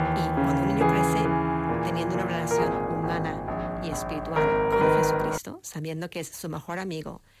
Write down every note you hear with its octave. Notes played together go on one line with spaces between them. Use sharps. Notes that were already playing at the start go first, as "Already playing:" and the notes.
Already playing: D#2 E3
C#3
E3 G#4
E3
A#2
A#2
A#4
G#1 G#4
G#1
A#1
A#1
G#1 A#4
A#4
D#3 B4